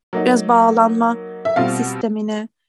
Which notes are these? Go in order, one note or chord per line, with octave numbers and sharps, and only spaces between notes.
F#3 A#3 D#4
E5
B2 G3 C4 F4 F5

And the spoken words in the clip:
Biraz bağlanma sistemini